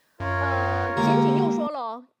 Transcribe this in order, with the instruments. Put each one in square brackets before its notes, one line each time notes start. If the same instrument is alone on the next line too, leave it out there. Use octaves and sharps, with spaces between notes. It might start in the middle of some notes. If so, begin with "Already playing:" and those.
[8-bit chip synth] F#2 [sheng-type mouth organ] F4 A#4 C#5
[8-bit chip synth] D3 [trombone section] G#3 G4 [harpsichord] A#3